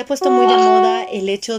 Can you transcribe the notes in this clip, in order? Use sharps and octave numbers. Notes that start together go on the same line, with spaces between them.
F#4